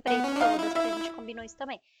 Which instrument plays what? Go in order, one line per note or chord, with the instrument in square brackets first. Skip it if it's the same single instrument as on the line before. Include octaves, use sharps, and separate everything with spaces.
[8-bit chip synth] B3 [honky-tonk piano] F#5
[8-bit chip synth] C#4
D4
[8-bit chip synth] D#4 [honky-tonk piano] F5
[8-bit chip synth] E4
[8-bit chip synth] E4 [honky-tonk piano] E5